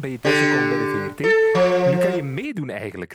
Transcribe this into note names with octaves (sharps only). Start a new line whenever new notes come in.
D3 G4
A4
F3